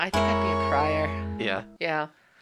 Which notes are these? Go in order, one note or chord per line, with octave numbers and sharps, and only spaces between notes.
F2 G#3 E4 A#4 C#5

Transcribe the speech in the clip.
I think I'd be a crier. Yeah. Yeah.